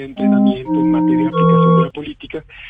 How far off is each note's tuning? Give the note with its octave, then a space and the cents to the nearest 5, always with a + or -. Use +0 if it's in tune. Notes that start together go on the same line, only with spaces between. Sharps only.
G#3 -15 C4 +0
F3 +0 D#4 +0
E3 +40 A#4 -15 C#6 +0